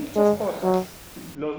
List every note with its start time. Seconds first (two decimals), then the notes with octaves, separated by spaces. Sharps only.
0.16 G#3
0.64 F#3